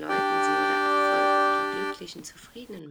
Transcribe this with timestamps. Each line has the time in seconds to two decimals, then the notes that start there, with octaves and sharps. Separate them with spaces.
0.09 D4 G4 D5 G5